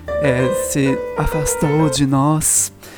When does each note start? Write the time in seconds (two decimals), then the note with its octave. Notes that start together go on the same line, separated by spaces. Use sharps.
0.08 D5
0.24 B4
0.39 C5
0.86 B4
1.16 A#4
1.32 B4
1.48 A#4
1.63 A4
1.79 C5